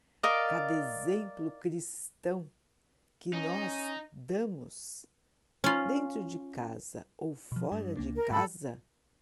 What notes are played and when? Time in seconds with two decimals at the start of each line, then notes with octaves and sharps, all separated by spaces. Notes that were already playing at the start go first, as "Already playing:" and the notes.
0.23 A#4 D5 D#5 F5
3.33 C#4 D#4
5.64 C#4 F4
7.52 B2 F3
7.72 G2
7.97 C#2 A#3 D4
8.15 A#4
8.30 G#2 G#3 A4 B5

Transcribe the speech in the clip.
Cada exemplo cristão que nós damos dentro de casa ou fora de casa